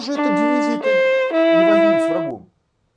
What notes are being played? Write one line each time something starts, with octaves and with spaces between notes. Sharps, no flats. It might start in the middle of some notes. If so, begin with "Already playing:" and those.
D4
C5
E4